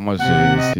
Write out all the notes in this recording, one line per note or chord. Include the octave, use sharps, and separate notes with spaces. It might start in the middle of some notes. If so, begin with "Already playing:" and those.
C3 F#5
D#5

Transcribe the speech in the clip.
Moi, c'est-